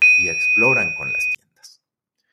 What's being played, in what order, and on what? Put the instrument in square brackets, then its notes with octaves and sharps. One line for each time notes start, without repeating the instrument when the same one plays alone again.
[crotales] D#7